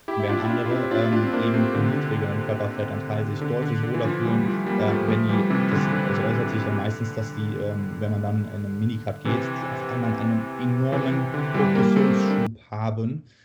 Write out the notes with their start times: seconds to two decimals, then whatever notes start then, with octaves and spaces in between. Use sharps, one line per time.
0.08 E4 G4
0.20 E4
0.29 D4 F4
0.42 E4
0.50 D4 F4
0.66 F4
0.71 C4 E4
0.91 D4 F4
1.12 D4 F4
1.24 C4
1.33 A#3 D4
1.54 A3 C4
1.74 D3
1.84 C3
1.92 D3
3.41 D3
3.62 D3
3.83 D3
3.94 E3
4.04 D3 F3
4.25 E3 G3
4.46 F3 A3
4.66 G3 A#3
4.79 G3
4.88 F3 A3
5.08 F3 A3
5.29 E3 G3
5.50 C3 E3
5.71 D3
5.92 D3
9.25 C3 E3
10.92 C3 E3
11.12 C3 E3
11.34 D3
11.54 E3 G3
11.75 G3 A#3
11.96 A3 C4
12.30 D4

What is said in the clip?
und während andere ähm, eben mit einem niedrigeren Körperfettanteil sich deutlich wohler fühlen, ähm, wenn die, das, das äußert sich dann meistens, dass die, ähm, wenn man dann in einem Minicut geht, die auf einmal einen enormen Progressionsschub haben,